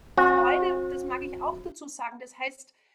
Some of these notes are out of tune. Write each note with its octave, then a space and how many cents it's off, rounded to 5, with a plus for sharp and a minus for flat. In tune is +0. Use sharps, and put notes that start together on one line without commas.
C4 +40 F#4 -35